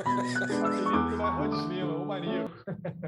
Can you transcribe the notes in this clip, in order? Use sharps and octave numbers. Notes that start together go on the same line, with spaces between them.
B2 B5
F#6
G#3 B3 D4
E6
C#6
E2 D6
C#6
D3 A3
D6
D3
A3 C#4